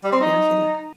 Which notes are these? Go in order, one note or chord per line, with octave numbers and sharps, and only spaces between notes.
G3
C4
D#4